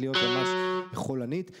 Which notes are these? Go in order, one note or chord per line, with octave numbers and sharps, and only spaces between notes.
F#3